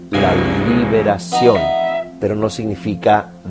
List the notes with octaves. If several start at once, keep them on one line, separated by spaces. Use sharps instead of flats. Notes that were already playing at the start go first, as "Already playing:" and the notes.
C2 G2 E3 G#3 G#5
B3 D#4 A#5
E5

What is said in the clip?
La liberación, pero no significa